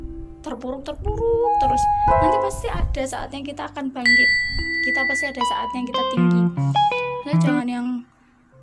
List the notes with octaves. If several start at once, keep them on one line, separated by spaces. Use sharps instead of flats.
G#5
B4 C5 E5
B6
B5
C5
F3
C#3
G#5
B4
E3
D4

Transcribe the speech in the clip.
terpuruk terpuruk terus. Nanti pasti ada saatnya kita akan bangkit. Kita pasti ada saatnya kita tinggi. Maksudnya jangan yang